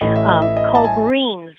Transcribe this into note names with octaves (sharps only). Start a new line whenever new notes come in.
A1 A2 E3 D#5
E5
D#5
E5
D#5
A5
G#5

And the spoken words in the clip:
um, called Marines.